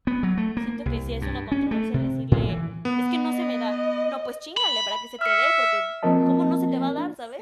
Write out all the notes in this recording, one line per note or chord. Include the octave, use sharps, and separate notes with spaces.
B3
F#3
A3
A#3
C2
G2
C#4
A3
C3
A2
E3
B3
D#5
B5
E5 F6 C#7
F3 A#3 C4 A#4 D#5 A5
D4